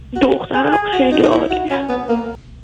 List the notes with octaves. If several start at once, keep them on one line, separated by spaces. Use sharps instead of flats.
F#4
G#4
G#4
F#4
D#4
D#4
E4
F#4
C#4
B3
A#3